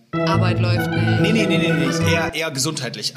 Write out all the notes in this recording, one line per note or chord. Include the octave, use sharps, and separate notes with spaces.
E3 E5
A2
A2
E3 F#5
G5
A2
F#5
E3
E3 E5
E5
E3
F#5
E3
D5
G2 B4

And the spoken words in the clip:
Arbeit läuft nicht. nee, nee, nee, nee, nee Ach so. eher, eher gesundheitlich.